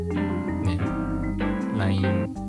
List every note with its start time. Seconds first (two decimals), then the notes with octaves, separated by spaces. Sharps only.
0.16 C3 G3 D4
0.79 E2 C3 G3
1.40 A2 G3 C4 E4 B4
2.04 E3 A3 C4 G4 C5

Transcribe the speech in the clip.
ね LINE